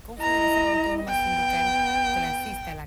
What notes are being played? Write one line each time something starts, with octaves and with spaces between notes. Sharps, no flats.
E4 D#5 A#5
B3 G5